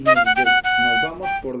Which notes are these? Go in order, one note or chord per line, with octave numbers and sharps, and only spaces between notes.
D#5
F5
F#5
G5
F#5
F#5
G5